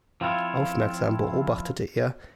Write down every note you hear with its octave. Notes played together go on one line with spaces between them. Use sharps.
F3 C4 E4 F4 C#5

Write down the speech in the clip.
Aufmerksam beobachtete er,